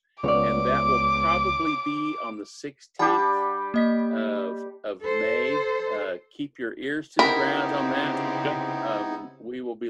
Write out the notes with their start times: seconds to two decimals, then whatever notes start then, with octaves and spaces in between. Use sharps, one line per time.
0.23 C#2 B3 C#5 D5 D6
2.99 G3 D4 G4 F#5 A5
3.74 A#3 D#5 B6
5.02 A4 C5
7.19 C#3 B3 C4 D#4 E4 G4 A#4 B5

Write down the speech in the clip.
and that will probably be on the 16th of of May. Uh, keep your ears to the ground on that. Okay. Um, we will be